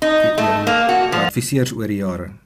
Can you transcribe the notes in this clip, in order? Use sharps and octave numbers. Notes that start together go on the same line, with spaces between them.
D#4
A3
A#3
F#4
F3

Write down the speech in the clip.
jou jou adviseurs oor die jare.